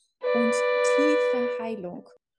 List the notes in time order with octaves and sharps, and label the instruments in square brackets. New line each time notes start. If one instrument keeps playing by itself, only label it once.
[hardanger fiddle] B4 D5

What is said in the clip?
und tiefe Heilung